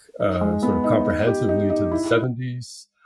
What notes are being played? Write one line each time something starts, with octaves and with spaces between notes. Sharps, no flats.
D#4
G#3
B3
D#4
D#4
G4
D#4
D#4
E4